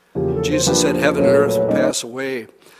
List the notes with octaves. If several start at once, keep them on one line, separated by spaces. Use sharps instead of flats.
E2 C#3 F3 A#3 G4
A4
C5
F3 A#3 D4 G4 B4
C5
A#2 F#3 A3 B4 C#5
B4 C#5
D#3 G3 A#3 C#4 C#5 D#5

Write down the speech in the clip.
Jesus said, Heaven and earth will pass away,